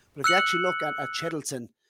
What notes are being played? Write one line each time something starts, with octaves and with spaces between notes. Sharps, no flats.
E6 F#6 C#7 F#7